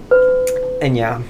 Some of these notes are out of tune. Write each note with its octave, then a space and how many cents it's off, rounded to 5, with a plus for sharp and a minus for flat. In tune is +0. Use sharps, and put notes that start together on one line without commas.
B4 +45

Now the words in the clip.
And yeah,